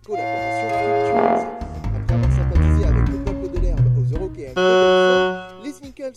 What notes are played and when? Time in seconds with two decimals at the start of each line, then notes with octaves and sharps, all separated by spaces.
0.12 A2 F5
0.69 G#3 G#4
1.13 F1 A#3
1.61 D#2
1.84 G#1
2.09 A#2
2.23 C2
2.55 D#2
2.83 A#1
3.06 C#4
3.27 C#4
3.56 E1
3.77 B2
4.15 D#4
4.57 F#3